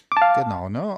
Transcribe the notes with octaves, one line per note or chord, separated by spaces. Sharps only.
F5 A5 D6